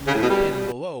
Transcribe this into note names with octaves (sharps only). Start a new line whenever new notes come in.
C#3
A2
B2
G3